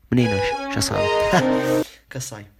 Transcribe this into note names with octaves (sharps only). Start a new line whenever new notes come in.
B4 G#5
C#4
G#4 A#4 D#5 A#5 C6
C3 C4 D4 D#4 A#4 C5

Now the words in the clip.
Meninas, já sabem. que